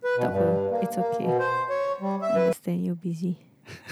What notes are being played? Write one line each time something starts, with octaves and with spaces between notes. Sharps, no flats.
B4
B2
G2
A#3
A#3
B2
C5
C#5
G3
E5
B4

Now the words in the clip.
Tak apa. It's okay. I understand you're busy.